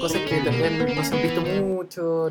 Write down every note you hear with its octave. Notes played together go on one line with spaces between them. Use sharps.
E3
D#3 D#4
C#3 C#4
B3
B2 A#3
G#3 A#3
B3
A#3
C#4
G#3 B3
D#3
E3
D#3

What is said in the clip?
cosas que tal vez no, no se han visto mucho.